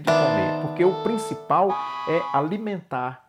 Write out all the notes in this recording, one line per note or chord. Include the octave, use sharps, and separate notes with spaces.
D#3 B3 D4 D#4 C5 E5 A5
A4
G#5 B5 C#6 D#6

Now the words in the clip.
de comer, porque o principal é alimentar